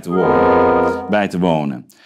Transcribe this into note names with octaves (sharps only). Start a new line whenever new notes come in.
G#4
F2 F3 G#3 B3 A#4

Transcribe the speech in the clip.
te wonen. Bij te wonen.